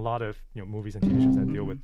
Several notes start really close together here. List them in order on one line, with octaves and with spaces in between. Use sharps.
G3 D4 C4 B2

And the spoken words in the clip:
lot of you know movies and TV shows that deal with